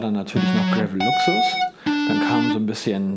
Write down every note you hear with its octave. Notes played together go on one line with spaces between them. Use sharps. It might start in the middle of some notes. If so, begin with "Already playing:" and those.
F#3
F#5
D4